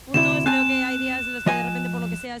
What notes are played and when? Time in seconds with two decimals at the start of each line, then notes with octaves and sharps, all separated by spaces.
0.14 D2 C3 E4 E7
0.46 C4 G#5 A5 F#6
1.46 F3 D#5 G#5